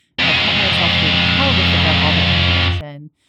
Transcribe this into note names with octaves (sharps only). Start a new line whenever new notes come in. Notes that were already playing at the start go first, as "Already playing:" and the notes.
F2 G#3